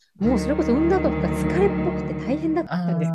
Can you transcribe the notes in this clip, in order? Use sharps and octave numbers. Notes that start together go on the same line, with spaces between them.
D2 D#3 F#3